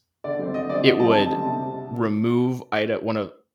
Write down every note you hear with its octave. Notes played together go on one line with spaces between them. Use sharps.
D3 D5
G3 C4
D3 D#5
G3 C4 D5
D3 D#5
G3 C4 A5
D3 A5
G3 C4
C3